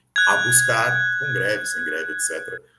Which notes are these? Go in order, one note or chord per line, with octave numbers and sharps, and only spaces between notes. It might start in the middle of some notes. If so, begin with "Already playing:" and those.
F#6 G#6